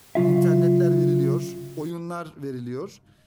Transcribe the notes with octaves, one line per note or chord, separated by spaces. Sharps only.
C#3 F#3 F4 E5